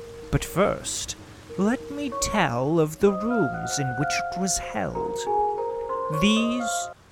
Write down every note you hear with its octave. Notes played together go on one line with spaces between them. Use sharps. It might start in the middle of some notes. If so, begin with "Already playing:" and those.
Already playing: A#4
D#4
C#5
D#4
D#4
A#4
D#4
D#4 C#5 C#6
D#4
D#4
C5 D#5 D#6
F5 F6
F#4
F#5 F#6
C5
F#5 F#6
C5 F5 F6
F#4
C5
F#4 A#4 A#5
F#4 G#4 G#5
A#4 C5 A#5
C5 C6
C#5 C#6
F#4
D#5 D#6
C5
F5 F6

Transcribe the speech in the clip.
But first, let me tell of the rooms in which it was held. These